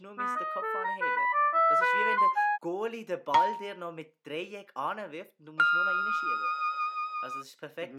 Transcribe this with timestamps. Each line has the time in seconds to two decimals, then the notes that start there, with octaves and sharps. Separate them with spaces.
0.18 B3
0.36 D#5
0.62 A4
0.84 A#5
1.01 B4
1.17 B5
1.33 D5
1.54 E5
1.82 B4
2.17 C6
2.36 G#5
3.34 A#5
5.60 D#6 F6